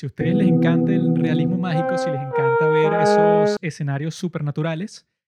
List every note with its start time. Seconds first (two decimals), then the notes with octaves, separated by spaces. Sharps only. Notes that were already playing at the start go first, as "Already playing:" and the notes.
0.21 C3 E3 B3
1.72 C4
2.32 A#4
2.84 G#3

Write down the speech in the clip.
Si a ustedes les encanta el realismo mágico, si les encanta ver esos escenarios supernaturales,